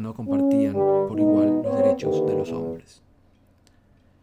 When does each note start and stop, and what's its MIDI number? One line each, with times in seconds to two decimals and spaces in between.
0.27 0.65 61
0.73 1.03 43
0.73 1.03 50
0.73 1.03 55
1.15 1.58 47
1.15 1.58 56
1.15 1.58 63
1.64 1.93 59
1.64 1.93 60
1.64 1.93 72
1.64 1.93 73
2.01 2.43 50
2.01 2.43 51
2.01 2.43 58
2.01 2.43 67
2.01 2.43 71
2.45 2.71 40